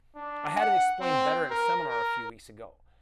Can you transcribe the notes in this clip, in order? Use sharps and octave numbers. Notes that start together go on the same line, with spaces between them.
D4
F#5
C4
A#4
A#4